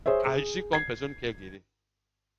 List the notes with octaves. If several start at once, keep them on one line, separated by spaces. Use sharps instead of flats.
G#4 C5 C#5 E5
G#4
G#6 C7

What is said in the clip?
Agis comme personne qui est guéri.